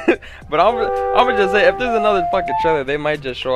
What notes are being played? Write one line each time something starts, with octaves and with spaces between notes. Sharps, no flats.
G4 B4
F5
A5